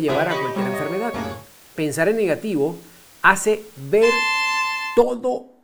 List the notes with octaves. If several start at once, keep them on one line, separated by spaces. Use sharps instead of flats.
D3 F3 G3 B3 E4 G#4 D5
A3 D#4 G4 C#5 D#5 B5 C#6
E2 G3 C#5
D#5
F#2 A2 A#3 C#4 D4 E4 G#4
A5 C6